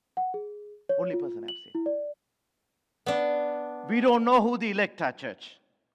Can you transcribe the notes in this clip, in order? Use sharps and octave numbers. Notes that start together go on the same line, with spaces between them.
F#5
G#4
C#5
F4
F#7
E4
D5
B3 D4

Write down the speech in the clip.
Only person I've seen. We don't know who the elect are, church.